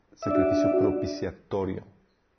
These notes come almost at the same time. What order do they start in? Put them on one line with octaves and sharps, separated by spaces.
E5 D4 D5 F#4